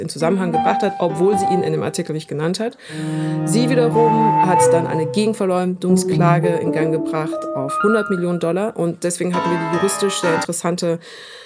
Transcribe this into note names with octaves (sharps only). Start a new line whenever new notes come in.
A#3
G5
G3
G4
D#3 F3
A5
C3 B4
F#3
D#3
A4
D4
E4
D#5
D#6
F6
G#3 B3 C#4 E4 A4
C5
D5 D#5 G#5
G3 C4 D4 A4 A#4 C5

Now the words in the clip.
in Zusammenhang gebracht hat, obwohl sie ihn in dem Artikel nicht genannt hat. Sie wiederum hat dann eine Gegenverleumdungsklage in Gang gebracht auf 100 Millionen Dollar und deswegen hatten wir die juristisch sehr interessante